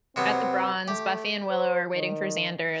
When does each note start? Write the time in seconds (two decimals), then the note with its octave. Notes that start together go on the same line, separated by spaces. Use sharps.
0.16 C3 F#3 B3 C4
0.88 A3 G4
1.51 C5
1.96 D#3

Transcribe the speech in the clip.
at the bronze, Buffy and Willow are waiting for Xander.